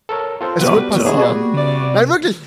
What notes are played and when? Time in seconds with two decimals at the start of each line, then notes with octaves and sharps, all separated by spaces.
0.09 A4 A#4 C#5
0.41 C4 F4 A4 C5
0.61 G3 B3 F#4 G4 B4
1.06 G#4
1.57 D5